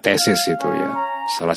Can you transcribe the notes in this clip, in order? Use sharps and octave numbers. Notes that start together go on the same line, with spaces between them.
F5
C#4
A#5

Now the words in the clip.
tesis itu ya. Salah